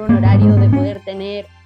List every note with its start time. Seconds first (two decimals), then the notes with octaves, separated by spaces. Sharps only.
0.09 G#2 A#3
0.24 G#2 B3
0.33 G3
0.41 G#2 G#3
0.48 A#3
0.56 G#2 B3
0.73 C#4